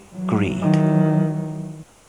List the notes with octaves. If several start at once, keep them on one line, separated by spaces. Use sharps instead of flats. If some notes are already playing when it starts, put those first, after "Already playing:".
E3 F#3
D#3